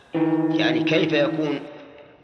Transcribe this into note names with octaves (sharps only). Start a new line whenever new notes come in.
D#3 E3